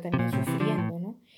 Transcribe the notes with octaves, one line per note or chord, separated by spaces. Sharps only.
C3
A#2
A2 C3
C3 E3
D3 F3
A2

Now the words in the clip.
también sufriendo, ¿no?